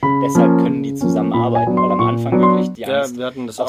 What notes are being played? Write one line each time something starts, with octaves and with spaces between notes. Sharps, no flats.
C#3 B5
F3 A#3 C#4
C#3
F3 A#3 C#4
A#2 B5
G#5
F#3 B3 D4
C6
C6
A#2 C#6
F#3 B3 D4
C6